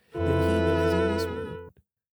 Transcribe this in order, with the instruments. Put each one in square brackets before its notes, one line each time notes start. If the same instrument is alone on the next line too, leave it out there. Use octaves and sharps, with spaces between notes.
[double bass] F2 [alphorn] E4 [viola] A4 B4